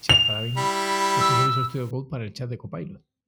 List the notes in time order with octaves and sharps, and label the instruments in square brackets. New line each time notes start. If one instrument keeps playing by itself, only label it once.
[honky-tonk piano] F7
[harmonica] G3 E4 B5
[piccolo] E6